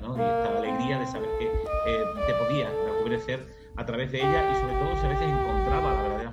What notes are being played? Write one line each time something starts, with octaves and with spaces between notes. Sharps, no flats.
A#3
C4
A4
D#5
D5
A4
G4
G4